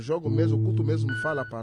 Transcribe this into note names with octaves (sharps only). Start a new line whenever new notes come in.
A2
F#6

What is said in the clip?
jogo mesmo, o culto mesmo fala para